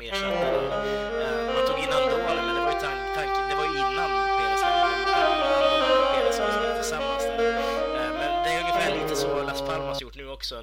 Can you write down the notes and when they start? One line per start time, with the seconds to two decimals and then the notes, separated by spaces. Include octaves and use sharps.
0.12 G3
0.31 F3
0.43 C3
0.51 C#3
0.70 G#3
1.09 A#3
1.48 C4
1.68 C#4
1.88 C4
2.08 A#3
2.28 F4
2.66 G4
4.63 F4
4.83 G4
5.06 G4
5.13 F4
5.22 D#4
5.42 C#4
5.61 D#4
5.81 C4
6.01 C#4
6.16 C4
6.20 A#3
6.40 G#3
6.60 A#3
6.99 C#4
7.18 A#3
7.38 A#3
7.58 C#4
7.77 D#4
8.17 F4
8.56 F4
8.75 G3
8.87 C#3
8.95 D#3
9.15 C#3
9.35 C#3